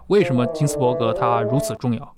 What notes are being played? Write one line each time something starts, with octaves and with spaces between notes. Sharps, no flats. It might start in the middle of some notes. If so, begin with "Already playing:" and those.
F3
E3
D#3
D3
E3
F3
G3
G#3
A3